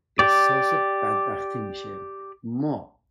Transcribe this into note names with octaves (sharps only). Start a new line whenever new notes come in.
G4 D5